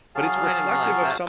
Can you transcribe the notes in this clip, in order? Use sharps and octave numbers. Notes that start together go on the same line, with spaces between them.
F#3 G#4 F5 A5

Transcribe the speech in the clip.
but it's Oh, reflective of that. some.